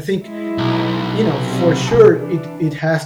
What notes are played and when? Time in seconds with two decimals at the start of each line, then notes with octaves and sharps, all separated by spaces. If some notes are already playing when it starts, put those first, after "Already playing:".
0.21 F#3 G#3 E4
0.58 B1
1.39 C3 F#3
2.12 E3 D4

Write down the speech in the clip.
think you know for sure it it has